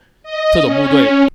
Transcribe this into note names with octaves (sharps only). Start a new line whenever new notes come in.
D#5
C#4